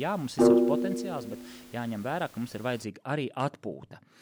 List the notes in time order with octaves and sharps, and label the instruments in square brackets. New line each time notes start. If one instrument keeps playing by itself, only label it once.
[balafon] B3 F4 F#4 A#4 D5